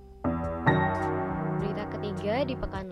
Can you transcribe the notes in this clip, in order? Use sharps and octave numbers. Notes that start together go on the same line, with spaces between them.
E2
F#2 D#3 A5 A#6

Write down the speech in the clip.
Berita ketiga di pekan